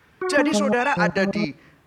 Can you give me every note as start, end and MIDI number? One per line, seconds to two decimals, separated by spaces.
0.21 0.35 66
0.37 0.52 62
0.53 0.73 56
0.80 0.96 81
0.97 1.10 53
1.17 1.31 55
1.35 1.44 56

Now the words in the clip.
Jadi saudara ada di